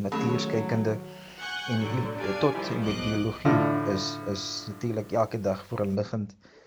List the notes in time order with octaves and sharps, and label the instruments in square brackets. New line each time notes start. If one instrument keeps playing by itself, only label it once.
[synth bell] D#3 [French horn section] F#3 [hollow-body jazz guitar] A3 C#4 B5 [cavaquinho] A4 C#5
[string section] F#5 G#5 C#6 F#6 G6
A2 D3 F#3
D4 G4 D5 F5 G#5
D#3 F3 G3 E4
B1 F3 D#5 D6 F#6
[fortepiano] A2 D3 F4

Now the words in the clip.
natuurskykende en tot en met biologie is is natuurlik elke dag voorliggend